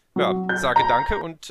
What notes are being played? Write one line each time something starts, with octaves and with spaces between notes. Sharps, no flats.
F#3
G6
A#5